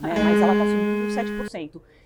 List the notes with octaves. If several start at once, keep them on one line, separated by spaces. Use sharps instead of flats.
G#3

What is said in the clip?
Né, mas ela está subindo 7%.